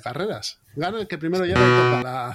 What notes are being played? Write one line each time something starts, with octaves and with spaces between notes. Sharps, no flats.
B2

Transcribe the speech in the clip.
carreras. Gana el que primero llega y toca la